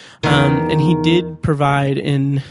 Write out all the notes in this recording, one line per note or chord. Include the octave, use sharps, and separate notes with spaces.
E2 D#3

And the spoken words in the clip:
Um, and he did provide in